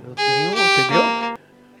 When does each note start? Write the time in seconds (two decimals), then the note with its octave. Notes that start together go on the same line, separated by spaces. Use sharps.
0.18 G#4
0.55 G4
0.91 A#3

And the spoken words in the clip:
Eu tenho, entendeu?